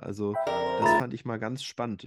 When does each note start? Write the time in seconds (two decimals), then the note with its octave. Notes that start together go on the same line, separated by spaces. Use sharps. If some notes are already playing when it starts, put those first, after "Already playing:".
0.34 E5 G5 B5
0.47 F2 A#4 D5
0.66 C5
0.82 D#2 C#3 A3 F4 A#5 B5 A6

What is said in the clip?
Also das fand ich mal ganz spannend.